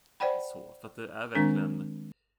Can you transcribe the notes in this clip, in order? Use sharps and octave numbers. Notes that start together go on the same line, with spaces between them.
C5 D5 F#5 G5 B5
D#3 G#3 C4 D4 A#4 A#5